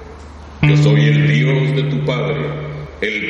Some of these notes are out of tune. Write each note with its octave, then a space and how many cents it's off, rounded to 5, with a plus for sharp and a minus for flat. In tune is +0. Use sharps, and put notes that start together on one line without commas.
D3 +15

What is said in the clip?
yo soy el Dios de tu Padre el